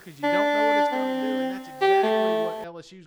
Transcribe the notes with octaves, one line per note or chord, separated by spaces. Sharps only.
D4
C4
G4
A3